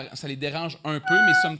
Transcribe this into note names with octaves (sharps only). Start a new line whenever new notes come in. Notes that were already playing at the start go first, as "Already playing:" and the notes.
F#5 F#6